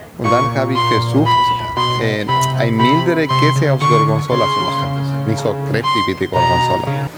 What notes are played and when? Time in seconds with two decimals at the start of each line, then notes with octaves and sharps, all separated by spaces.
0.24 A#2 C#6
0.76 C6
1.26 B5
1.77 B2 C6
2.29 C3 B5
2.79 C3 B5
3.30 C3 C6
3.56 C#3
3.81 D3 C#6
4.32 C#3 C6
5.84 C6
6.35 B2 A#5
6.87 C#3